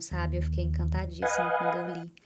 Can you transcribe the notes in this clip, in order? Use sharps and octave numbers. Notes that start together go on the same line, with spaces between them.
D#2
B4 D#5 F5 F#5 G#5